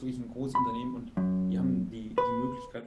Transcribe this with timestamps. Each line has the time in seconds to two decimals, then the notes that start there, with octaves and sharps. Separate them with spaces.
0.55 B5
1.17 F#2
2.18 B4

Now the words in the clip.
wirklich ein großes Unternehmen und die haben die, die Möglichkeit